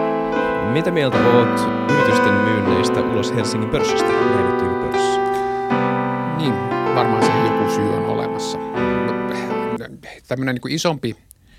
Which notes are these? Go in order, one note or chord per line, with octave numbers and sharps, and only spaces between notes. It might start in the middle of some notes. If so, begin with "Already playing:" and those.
Already playing: E3 A3 C4 E4 E5
B4
C4 C5
A2 G3 B3
B4
C5
B3 B4
B2 A3 C4
A3 A4
A4
G4
F4
G4
B2 B3
G4
C3 G3 B3
G4
F4
A4
G4
E3 A3 C4 A4
B2 G3 B3
A3 A4